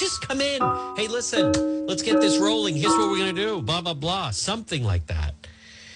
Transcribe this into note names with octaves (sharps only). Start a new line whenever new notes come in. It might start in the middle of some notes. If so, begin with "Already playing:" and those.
Already playing: C#6 E6
C#4 F#4 B4 B5 D#6
D#4 A#4 C#5
D#4 A#4 C#5
E4 B4 C#6 E6